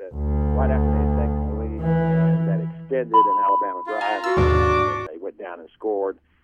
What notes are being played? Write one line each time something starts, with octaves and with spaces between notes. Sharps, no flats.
D2
E3
B5
F4
G#5 A#5
F4 F#4 E6
D#2 G#2 B2 D4 D6